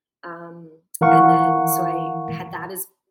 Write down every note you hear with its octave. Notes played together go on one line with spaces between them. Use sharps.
E3 A#4 F5 F#5 C#6